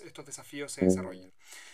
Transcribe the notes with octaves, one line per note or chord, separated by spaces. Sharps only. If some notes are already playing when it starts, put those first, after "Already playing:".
F#2